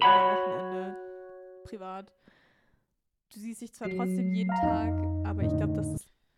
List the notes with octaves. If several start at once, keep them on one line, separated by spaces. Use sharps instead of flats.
F#4 C#5 F#5 B5
F#3 C7
F5 A#5
F2 D#4
A2 D3 D#4